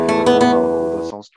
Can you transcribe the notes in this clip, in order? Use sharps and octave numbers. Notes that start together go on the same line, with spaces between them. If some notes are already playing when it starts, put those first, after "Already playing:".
Already playing: E2 E3
A3
B3
B3